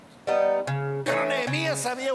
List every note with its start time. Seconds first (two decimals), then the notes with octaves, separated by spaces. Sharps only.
0.27 G3 B3 D#4
0.67 C#3
1.08 E3 A3 C#4
1.47 C#3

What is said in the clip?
Pero Nehemías sabía